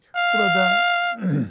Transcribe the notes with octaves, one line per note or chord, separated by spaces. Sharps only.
F5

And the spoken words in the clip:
Burada